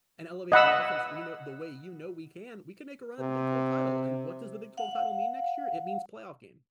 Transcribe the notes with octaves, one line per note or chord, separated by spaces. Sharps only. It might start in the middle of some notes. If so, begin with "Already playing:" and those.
D#5 F#5 B5 E6
C3
F5 F#5